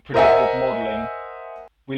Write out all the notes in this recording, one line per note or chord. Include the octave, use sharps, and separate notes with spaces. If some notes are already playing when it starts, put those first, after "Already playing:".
A#4 C5 D#5 E5 F#5 G#5